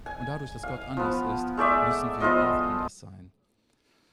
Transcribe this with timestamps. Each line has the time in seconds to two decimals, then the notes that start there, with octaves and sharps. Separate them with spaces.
0.06 G#5
0.63 F5 G#5
0.97 F3 B3
1.57 G#3 A3 D5 E5
2.21 F3 B3 F4 D#5